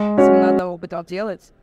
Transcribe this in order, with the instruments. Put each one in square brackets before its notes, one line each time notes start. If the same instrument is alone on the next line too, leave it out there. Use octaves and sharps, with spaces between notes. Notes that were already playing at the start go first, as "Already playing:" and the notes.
Already playing: [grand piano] G#3
C#4 F#4 C#5